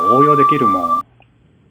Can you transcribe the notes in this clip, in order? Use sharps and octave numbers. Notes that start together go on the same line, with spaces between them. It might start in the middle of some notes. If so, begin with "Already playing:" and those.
Already playing: D6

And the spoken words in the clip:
応用できるもん。